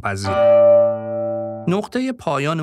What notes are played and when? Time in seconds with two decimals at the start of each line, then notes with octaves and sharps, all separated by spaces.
0.24 A2 D5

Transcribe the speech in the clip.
پذیره. نقطه پایان